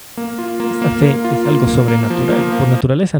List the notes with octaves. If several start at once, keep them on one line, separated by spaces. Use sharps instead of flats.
A#3
F4
A#3
A#3
A#3
F4
A#3
A#3
A#3
F3
A#3
A#3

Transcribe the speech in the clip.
Esa fe es algo sobrenatural. Por naturaleza